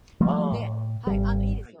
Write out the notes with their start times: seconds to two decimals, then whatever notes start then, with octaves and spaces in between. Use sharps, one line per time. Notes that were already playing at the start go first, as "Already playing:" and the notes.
0.21 F3 G3 A3 A#3
0.52 A2
1.07 G#1 G3